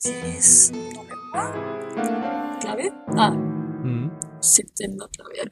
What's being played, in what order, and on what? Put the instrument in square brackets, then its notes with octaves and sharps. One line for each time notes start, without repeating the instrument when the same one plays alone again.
[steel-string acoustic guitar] B3
F2
B2
A4
[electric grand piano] D#6
G#2 E3
C3 E4 G#4
A3 A#3 D4 F5 F#5
C4 D4 C#5 F5
[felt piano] A2 D#3 E3 F#3